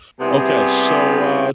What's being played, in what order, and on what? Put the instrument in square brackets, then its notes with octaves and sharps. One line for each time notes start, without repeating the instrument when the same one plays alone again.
[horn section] C3 G3 B3 E4 G4 G#4